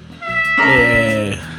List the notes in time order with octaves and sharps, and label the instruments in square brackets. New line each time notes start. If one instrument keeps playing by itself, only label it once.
[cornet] E5
[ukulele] C#4 D4 A#4